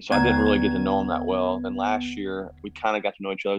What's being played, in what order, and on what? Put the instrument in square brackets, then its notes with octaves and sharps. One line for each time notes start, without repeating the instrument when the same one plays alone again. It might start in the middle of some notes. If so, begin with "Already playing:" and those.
[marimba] D#2 D3 A#5 [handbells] B3 G#6